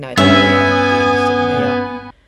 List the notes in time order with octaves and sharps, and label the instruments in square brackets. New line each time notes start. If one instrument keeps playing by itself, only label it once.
[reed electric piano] G2 C#4 [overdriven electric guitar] B3 [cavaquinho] E5 [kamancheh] G#5 D#6